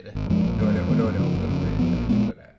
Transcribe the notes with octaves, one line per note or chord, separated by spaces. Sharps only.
G#1
F#2 F3 G#3
A#1
G#2 F3 G#3
F2
D#3 G#3 B3
F#2
C#3 F3
F#1
F2 C#3
G#1
F#2 F3 B3
A#1
A#2 G#3 B3